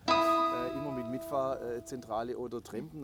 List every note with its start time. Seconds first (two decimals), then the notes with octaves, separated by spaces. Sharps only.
0.08 E4 D#6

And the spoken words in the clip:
Ja. Äh, immer mit Mitfahrzentrale oder Trampen.